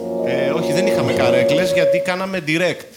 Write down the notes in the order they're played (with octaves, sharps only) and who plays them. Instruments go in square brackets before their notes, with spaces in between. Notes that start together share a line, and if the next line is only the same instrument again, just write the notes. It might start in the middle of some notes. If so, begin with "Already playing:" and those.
Already playing: [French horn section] F#2 F3 A#3 C#4
D#5
C#5
C#5
C#5